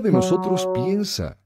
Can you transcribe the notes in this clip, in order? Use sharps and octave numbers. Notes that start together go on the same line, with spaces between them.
F#3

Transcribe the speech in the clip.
de nosotros piensa,